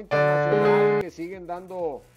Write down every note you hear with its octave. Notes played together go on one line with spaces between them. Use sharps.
D3 D5
G#3
G#4